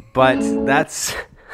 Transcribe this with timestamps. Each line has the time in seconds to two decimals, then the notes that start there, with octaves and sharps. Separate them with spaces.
0.19 C#4
0.38 A3
0.57 C#4